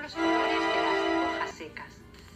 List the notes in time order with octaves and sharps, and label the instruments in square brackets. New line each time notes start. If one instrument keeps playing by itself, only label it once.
[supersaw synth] E4 F5 B6 [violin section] G4 A4 [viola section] D#5 B5